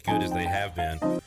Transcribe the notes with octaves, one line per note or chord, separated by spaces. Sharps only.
F3 C4 D#4 G#5
G5
G5
F5
F5
F3 C4 D#4 D#5